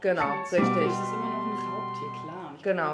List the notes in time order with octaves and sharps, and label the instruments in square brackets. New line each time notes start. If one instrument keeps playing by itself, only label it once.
[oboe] C#5 [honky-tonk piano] A5 A6 C#7
[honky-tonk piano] B2 G3 [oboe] D6
[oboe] C6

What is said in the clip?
Genau, meine, richtig. Es ist immer noch ein Raubtier, klar. Ich genau.